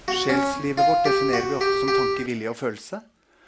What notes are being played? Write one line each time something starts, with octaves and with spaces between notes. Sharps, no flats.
F#4
C#4
F4
G4
F#4
G4
G4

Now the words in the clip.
Sjelslivet vårt definerer vi ofte som tanke, vilje og følelse.